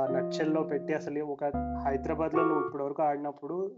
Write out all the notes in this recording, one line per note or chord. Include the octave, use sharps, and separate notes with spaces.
F3 F4 D#5
D2 B3 F5
F4 F#4 A4 C#6 D6 F6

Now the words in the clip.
నక్షల్లో పెట్టి అసలు ఒక హైదరాబాద్లో నువ్వు ఇప్పటివరకు ఆడినప్పుడు